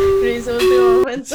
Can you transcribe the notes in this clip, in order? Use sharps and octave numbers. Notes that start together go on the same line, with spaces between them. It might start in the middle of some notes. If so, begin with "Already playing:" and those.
Already playing: G4
F#4